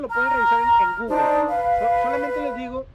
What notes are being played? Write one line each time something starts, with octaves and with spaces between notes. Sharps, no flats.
A#5 F6
D4 D#4 C5
B4 F5